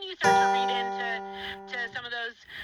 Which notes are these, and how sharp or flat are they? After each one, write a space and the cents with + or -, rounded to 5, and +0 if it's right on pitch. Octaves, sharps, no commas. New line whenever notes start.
G3 -5 A#4 +35